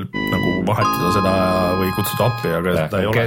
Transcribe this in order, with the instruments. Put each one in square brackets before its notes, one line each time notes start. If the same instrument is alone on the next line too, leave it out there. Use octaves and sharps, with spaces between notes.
[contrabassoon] G#1 [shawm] B5
[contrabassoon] A1 [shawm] G#5 [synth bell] C6 D#6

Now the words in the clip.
nagu vahetada seda või kutsuda appi, aga seda ei ole.